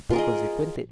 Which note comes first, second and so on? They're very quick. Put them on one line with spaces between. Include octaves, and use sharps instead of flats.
F4 A#4 G#4 D#5